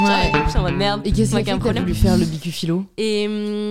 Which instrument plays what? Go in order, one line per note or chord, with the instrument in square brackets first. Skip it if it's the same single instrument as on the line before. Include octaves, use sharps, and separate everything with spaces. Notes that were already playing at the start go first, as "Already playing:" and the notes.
Already playing: [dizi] A5
[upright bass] C#3
D3
D#3
D3
C#3
C3
B2
A#2
A2
G#2
A2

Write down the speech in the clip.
genre, du coup, je suis en mode merde. Et qu'est-ce que t'as voulu faire le bicu philo Et